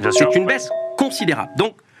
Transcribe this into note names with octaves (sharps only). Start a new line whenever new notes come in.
F#4
D#5
E5
D4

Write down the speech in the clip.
C'est une ouais. baisse considérable. Donc,